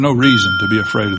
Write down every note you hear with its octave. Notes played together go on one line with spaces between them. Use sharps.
F6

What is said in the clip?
no reason to be afraid of